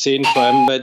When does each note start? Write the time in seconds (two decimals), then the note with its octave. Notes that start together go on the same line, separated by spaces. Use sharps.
0.24 A#5
0.35 G#5